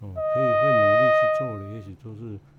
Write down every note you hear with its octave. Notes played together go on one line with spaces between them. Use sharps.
D#5